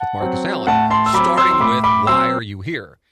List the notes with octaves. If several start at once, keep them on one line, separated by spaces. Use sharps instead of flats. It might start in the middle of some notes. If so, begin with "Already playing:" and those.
Already playing: F#5 A5
F#3 C4
A2 F#5 A5
A5 C6
E6
F#3 C4 B5 D6
C6 E6
C6
A2 B5 D6
B5 D6
F#3 C4 C6 E6